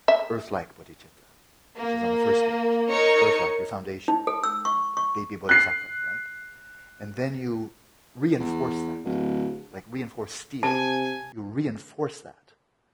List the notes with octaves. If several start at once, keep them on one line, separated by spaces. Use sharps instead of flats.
E5
A#3
D#4 A#4 C#5 C#7
D#4
A4
E6
C#6
C#6
F#6 C7
E2
D1
C3 G#5 A5